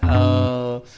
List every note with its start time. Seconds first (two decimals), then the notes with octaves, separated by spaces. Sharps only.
0.03 F2
0.08 E2
0.14 G2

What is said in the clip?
Uh,